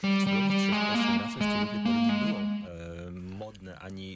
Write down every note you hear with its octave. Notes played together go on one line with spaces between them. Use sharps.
G3
G3
G3
G#3
A#3
G#3
A#3
G#3